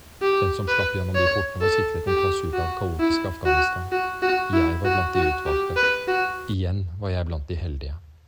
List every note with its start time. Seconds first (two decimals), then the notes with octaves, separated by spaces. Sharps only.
0.22 G4
0.68 B4
1.15 C#5
1.61 A4
2.07 G4
2.54 F#4
3.00 E4
3.46 F#4
3.92 F#4
4.22 F#4
4.53 E4
4.85 F#4
5.15 F#4
5.46 G4
5.76 B4
6.08 F#4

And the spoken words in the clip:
Den som slapp gjennom de portene, var sikret en plass ut av kaotiske Afghanistan. Jeg var blant de utvalgte. Igjen var jeg blant de heldige.